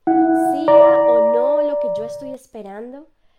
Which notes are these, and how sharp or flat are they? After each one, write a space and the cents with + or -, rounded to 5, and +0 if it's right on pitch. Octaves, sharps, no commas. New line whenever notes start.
E4 -10 F#5 +0
D5 +0 A#5 +0